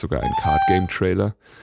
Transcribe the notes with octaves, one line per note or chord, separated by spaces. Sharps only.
G#5
A5
G5